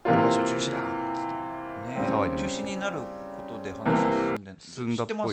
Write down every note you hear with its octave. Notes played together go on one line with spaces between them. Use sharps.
C3 E3 A#3 F4
C#3 G3 C4
C2 C3 E3 A#3